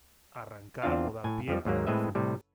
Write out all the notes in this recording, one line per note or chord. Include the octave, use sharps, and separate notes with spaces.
E2 C4 D4 F4 F5
A2 G#5
F2 F3 G3
D#2 G#2 F#3 A#3
A2 G#3 C4 B4 D#5 E5
A2 C3 G3